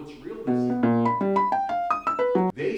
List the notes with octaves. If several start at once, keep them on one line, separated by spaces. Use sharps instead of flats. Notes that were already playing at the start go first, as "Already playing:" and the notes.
B2
B3
A#2
B5
G3
B5
G5
F5
D#6
E6
B4
F#3